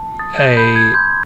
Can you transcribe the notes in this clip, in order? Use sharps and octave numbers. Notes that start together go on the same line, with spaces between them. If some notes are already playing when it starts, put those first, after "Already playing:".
Already playing: A5
D#6 A6
G6
B5 G6
G#6
C6 G6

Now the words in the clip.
a